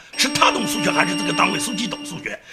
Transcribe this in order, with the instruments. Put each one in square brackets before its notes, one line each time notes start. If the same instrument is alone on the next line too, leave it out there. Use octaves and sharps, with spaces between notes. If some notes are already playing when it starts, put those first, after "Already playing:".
[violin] D4 F7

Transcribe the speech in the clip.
是他懂数学还是这个党委书记懂数学？